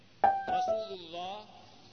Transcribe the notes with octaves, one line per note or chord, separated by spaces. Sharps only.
G5
F#5
E5